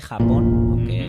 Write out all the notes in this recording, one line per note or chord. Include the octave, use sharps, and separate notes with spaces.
E1 A1 A#2